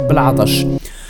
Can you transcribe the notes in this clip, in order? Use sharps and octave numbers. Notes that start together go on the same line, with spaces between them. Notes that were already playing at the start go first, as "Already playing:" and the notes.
Already playing: C#5
C#3
F3
C4